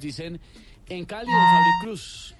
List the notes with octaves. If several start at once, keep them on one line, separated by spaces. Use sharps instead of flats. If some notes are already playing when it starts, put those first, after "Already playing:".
F3 A#5